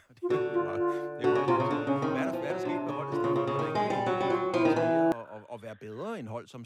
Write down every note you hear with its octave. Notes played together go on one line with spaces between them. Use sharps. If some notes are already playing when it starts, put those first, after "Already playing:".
F4
D3 F#4
F4
F4
D3 F#4
C#3
C3 F4
C#3
D3 D4
C#3 C#4
D#3 C4
E3
F3
F#3
C3 D4
C#3
D3 F4
C#3
C#3
C#3
D#3
G#3
G3
F#3 F#4
G3
F#3 F4
F3 E4
D#3
E3